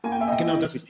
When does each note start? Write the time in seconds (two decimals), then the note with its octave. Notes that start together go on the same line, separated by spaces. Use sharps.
0.04 A#3 G#5
0.12 G5
0.21 E5
0.28 D#5 G5
0.46 E3